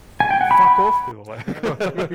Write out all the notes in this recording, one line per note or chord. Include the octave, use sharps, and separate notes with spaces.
G#5
G5
F#5
B5